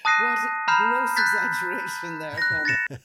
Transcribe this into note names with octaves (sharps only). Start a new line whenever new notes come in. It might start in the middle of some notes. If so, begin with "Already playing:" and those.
A5 D#6 F#6 A#6 C7 D#7
A#5 B5 F6 G6 C7 E7
F#6 G6 A6 B6
F#6 A#6
A6 A#6 C#7 E7